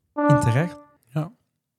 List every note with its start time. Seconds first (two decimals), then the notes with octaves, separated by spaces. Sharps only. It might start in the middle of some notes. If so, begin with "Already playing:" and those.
0.17 D4